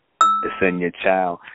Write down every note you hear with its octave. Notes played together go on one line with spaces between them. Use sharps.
E6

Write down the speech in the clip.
to send your child